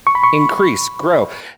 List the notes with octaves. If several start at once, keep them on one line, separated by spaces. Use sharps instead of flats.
C#6
B5
C#6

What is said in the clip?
Increase, grow.